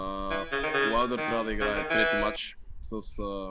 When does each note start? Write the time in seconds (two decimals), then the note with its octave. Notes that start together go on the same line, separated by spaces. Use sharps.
0.30 E3
0.52 C#3
0.63 D#3
0.74 C#3
1.17 D#3
1.61 C#3
1.76 D#3
1.90 E3